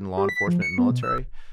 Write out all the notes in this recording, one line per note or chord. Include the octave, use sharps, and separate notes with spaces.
G4
B6
F3
C#7
B3
B2
E6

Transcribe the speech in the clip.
in law enforcement and military